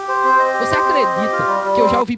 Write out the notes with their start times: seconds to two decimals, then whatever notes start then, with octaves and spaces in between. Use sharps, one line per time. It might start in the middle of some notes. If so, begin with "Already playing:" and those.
Already playing: G4
0.08 C5
0.24 C4
0.39 D#5
0.54 G4
0.70 C5
0.85 C4
1.01 D#5
1.17 G4
1.32 F4
1.47 G3
1.63 G3
1.79 C4